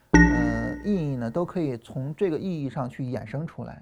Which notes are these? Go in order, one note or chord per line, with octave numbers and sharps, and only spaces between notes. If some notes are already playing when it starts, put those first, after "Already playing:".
A#1 D4 A#6